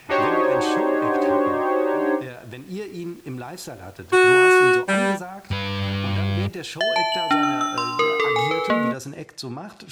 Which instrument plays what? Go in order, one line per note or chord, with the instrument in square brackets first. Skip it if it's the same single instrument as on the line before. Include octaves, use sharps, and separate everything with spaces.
[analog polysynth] D4 D#4 F#4 G4 C5 C#5
[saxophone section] F#4
G3
[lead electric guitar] G2 B4
[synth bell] E5
A5
F#7
D4
E6
E6
C6
A#4
A4
G#5
B4
A#3